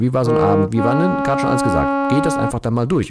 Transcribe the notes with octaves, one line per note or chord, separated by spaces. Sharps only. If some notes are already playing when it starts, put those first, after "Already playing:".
D#3
C#4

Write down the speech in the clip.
Wie war so ein Abend? Wie war denn gerade schon alles gesagt? Geht das einfach dann mal durch.